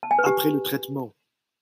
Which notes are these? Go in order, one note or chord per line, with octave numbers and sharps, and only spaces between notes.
A5
G#5
B4
G4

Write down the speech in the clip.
après le traitement.